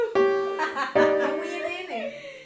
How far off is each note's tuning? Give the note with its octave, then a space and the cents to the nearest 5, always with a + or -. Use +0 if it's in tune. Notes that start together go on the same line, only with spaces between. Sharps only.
G4 -5 C#5 +0
D#4 +0 G4 +0 D5 +0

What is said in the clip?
sonando! Fue muy NN.